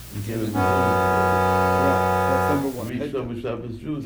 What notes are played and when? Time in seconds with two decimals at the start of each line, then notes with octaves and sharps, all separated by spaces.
0.54 F#2 B3 C#4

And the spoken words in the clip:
You get a Mizuma together. Right, that's number one. Three Shomer Shabbos Jews.